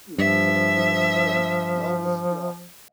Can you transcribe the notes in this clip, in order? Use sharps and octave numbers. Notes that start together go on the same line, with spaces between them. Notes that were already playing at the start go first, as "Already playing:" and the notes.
G2 F3 E5